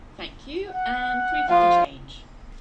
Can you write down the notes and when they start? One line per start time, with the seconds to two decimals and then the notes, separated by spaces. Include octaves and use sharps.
0.69 F#5
1.49 F3 F4